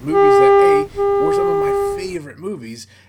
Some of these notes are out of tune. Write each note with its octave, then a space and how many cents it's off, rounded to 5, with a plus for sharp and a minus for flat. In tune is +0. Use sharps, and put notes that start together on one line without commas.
G4 +30
G4 +35